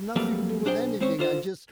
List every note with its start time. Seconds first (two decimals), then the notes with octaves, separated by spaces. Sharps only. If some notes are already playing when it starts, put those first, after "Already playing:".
0.16 F2 F#3 G3 A3 A#3 B4
0.65 B1 D4 G#4 C5 G5
1.00 G#3 C4 C#4 C5 C#5
1.19 D3 F4 C5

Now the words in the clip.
nothing to do with anything. I just